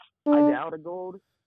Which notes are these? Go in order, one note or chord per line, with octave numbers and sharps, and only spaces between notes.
D4